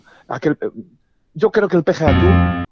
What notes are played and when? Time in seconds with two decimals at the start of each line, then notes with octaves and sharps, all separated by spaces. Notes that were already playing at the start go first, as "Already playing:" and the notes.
2.07 F2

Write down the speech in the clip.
a que yo creo que el PGA Tour,